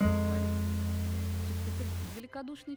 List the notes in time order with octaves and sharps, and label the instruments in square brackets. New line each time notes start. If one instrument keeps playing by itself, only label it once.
[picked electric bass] F2 G#3